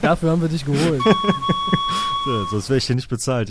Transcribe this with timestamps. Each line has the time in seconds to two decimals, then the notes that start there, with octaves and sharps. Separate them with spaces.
1.00 C#6
1.41 C#6